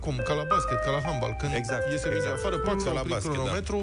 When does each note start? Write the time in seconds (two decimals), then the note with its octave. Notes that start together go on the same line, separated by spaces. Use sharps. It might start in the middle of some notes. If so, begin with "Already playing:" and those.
0.19 C5
0.51 D#6
0.68 D#5
1.05 G5
1.69 C5
2.04 B4
2.34 A4
2.64 G3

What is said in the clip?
cum? Ca la basket, ca la handbal. Când Exact, iese mingea exact. afară, pac, Ca s-a la oprit basket, da.